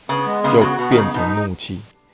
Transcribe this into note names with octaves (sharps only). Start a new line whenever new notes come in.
C#3 B3
G#3
C#3 B3
C#3 F#4
B2 B3
D#3
C#3 D#4
B2 D#4